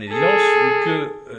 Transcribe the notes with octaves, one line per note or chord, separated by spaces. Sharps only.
G#4 A4